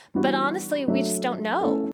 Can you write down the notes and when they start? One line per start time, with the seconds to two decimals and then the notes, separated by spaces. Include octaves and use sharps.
0.15 E3 G3 B3 D4 F#4
0.88 F#3 A3 D4 A4 E5
1.61 A3 C#4 E4 A4